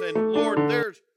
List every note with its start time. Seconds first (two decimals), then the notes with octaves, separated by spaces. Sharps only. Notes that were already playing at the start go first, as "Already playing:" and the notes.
Already playing: A4
0.15 A3
0.35 D4
0.57 D3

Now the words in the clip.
And Lord, there's